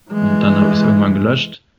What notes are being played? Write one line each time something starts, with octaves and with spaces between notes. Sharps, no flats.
E3 G#3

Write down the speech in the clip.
Und dann habe ich es irgendwann gelöscht.